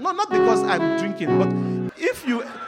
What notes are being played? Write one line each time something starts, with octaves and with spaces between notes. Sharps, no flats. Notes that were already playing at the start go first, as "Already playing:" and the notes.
C#3 G#3 C#4 F#4 G#4
E4
B2 F#3 C#4 F#4 G#4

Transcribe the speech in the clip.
Not, not because I'm drinking, but if you.